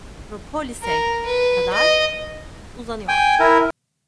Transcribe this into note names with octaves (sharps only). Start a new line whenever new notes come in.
A#4
B4
D#5
G5 G#5
E4 A#4